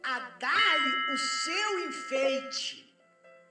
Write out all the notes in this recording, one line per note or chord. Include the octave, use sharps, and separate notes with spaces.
E6 G#6 A#6 C7 F#7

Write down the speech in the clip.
a dar-lhe o seu enfeite.